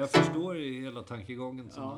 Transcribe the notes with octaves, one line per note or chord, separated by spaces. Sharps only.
C#3 E3 D4 E4 F#4 A4